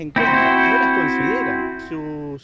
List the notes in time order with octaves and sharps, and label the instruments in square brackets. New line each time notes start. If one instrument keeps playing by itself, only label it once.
[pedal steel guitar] C4 E4 F#4 C5